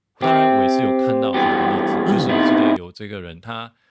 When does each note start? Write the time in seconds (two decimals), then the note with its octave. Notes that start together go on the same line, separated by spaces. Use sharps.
0.22 C4 G4
1.34 G2 E3 B3 F#4 G4
2.29 C3 B3 D#4 E4